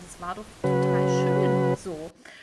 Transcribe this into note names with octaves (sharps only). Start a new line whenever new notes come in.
C#3 F#3 B4